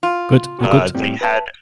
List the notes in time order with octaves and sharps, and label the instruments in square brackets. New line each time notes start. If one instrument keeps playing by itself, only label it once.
[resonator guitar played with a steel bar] F4
[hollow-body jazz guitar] F#4 G#4 A#4
A2 G3 C4
B4 E5 A5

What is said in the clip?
Good. Uh, good, they had